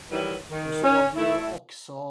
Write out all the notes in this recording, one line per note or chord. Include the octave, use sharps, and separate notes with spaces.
D#3 E3 F#3 G3 E4 B4
D#3
C#4
A3 E4